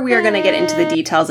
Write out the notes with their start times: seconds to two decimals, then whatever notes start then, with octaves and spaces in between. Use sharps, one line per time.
0.10 F#4
0.21 F4
0.31 D#4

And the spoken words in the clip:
we are going to get into the details